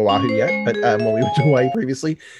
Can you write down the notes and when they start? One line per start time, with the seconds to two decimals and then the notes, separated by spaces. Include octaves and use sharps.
0.09 C#4
0.29 C5
0.48 G#3
0.74 G#4
1.00 E5
1.22 G#5
1.40 C#5
1.57 F5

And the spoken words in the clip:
Oahu yet, but um, when we went to Hawaii previously,